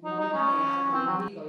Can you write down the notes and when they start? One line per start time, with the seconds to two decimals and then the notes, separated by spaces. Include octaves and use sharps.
0.04 D#4
0.20 D#4
0.33 C#4
0.93 C4
1.07 F#3